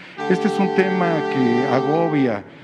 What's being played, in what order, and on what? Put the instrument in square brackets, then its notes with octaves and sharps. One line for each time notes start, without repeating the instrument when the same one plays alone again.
[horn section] D3 A3 G4